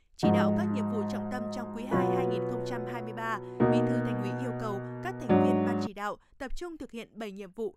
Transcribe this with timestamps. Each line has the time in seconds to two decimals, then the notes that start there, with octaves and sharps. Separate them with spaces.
0.23 G#2 F3 G#3 D#4 F#4
1.91 B2 F#3 B3 F4 B4
3.60 B2 A#3 D#4
5.29 G#2 F#3 D4